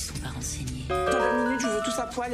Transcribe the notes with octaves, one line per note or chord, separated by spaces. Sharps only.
F#4 C#5 F5 D#6
A4 C5 D5 D6 G6
A#5 B5 G#6
F#6
E5 D6
E6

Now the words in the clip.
sont pas renseignés. Dans deux minutes, je veux tous à poil